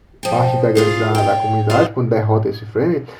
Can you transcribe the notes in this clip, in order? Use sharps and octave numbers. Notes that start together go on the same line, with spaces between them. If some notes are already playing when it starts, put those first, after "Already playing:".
F3 G5
F4 G#4 A#4
C#5 G5
F4 G#4 C5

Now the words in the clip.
parte integrante da, da comunidade, quando derrota esse frame.